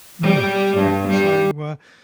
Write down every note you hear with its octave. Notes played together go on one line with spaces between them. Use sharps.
G3
G2
G3